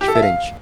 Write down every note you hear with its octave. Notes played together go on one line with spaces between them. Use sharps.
G4
A4
E5
F5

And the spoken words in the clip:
diferente?